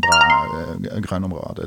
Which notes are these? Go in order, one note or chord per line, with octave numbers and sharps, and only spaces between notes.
A#5
F6
A#5
C6